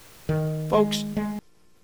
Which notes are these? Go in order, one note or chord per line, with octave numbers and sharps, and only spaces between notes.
D#3
G#3
G#3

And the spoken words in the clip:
Folks,